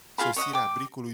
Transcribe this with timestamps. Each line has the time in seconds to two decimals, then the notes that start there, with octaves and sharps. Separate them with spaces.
0.18 F4 G#4 F5 B5
0.36 C#5 D#5 E5 F#5
0.53 G5 D6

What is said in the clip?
sosirea bricului